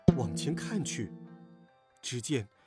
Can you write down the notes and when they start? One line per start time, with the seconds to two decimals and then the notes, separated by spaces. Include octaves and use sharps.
0.08 E3 F3 A#3